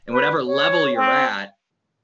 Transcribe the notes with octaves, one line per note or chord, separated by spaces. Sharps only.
B4
C#5
C4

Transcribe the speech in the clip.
and whatever level you're at